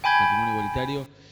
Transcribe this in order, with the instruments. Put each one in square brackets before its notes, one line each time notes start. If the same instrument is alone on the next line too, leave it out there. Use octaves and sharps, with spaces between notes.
[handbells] G5 G#5 B5 G6 G#6